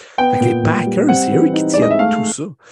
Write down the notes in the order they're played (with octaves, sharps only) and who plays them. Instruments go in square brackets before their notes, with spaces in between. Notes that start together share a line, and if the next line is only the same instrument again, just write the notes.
[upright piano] B3 [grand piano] G5
[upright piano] A#2
A#2
G3
[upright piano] C4 [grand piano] F#5
[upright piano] E3
D#4
[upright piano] G#3 [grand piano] D5
[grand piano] D#5
E5
[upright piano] A3 [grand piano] F5